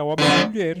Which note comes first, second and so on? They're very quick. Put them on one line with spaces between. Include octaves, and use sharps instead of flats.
D3 B3 F2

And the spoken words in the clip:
a homens e mulheres.